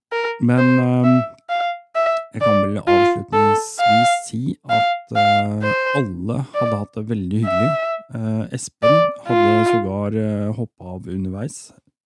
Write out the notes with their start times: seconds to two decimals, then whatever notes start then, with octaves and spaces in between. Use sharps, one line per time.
0.12 A#4
0.58 C5
1.04 E5
1.50 F5
1.95 E5
2.41 D5
2.87 F4
3.33 A4
3.79 F5
4.70 F5
5.16 F5
5.62 C5
6.54 D5
7.45 E5
8.83 D5
9.28 F4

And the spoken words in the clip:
Men eh, jeg kan vel avslutningsvis si at eh, alle hadde hatt det veldig hyggelig. Eh, Espen hadde sågar hoppa av underveis.